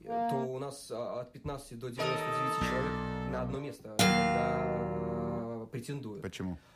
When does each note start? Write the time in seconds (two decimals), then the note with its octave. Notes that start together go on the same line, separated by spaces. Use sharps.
0.07 A#3
1.98 D#2 A4 A#4 D#5
2.61 B1 A#2
3.99 D#2 F#3 F5